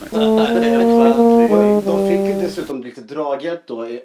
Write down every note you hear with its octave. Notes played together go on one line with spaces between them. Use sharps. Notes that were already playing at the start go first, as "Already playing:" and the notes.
A3
A#3
A#3
G#3
G3